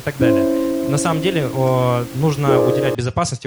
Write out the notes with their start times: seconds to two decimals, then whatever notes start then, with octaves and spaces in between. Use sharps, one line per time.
0.20 C#4 E4 C5
2.47 D#4 F4 G#4 A#4 C5 D5